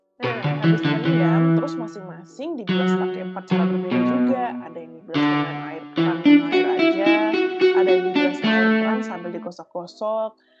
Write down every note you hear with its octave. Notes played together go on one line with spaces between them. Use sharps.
B2
D3
E3
D3
E3
F#3
F#3
B2
D3
E3
D4
F#4
E4
E4
F#4
F#4
F#4
D4
A3